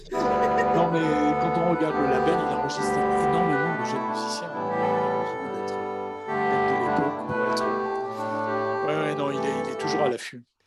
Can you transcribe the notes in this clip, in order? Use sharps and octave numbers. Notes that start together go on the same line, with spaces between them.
D2 D3 G3 B3 E4
B4
D2 D3 B3 A4
B4
A4
D2 D3 B3 G4
E4
D4
D4
D2 D3 G3 B3 G4
B4
B2 A3 A4
A4
E4
D4
A2 E3 G3 B3 E4
G4
A4
A4
G2 G3 B3
G2 D3 A3 G4
E4
D4
E4
B2 A3
B4
E4
G4
A2 A3
D4
D4
G4
G2 E3 A3
A4
G2 D3 A3 G4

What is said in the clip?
non, mais quand on regarde le label, il a enregistré énormément de jeunes musiciens. Il n'a pas besoin d'être d'être de l'époque pour être. Ouais, ouais, non, il est, il est toujours à l'affût.